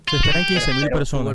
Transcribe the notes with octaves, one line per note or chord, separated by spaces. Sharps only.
F4
F#4
G4
G#4
G4